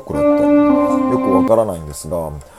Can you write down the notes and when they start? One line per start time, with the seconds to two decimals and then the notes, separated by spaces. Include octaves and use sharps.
0.13 D4
0.42 D4
0.70 C4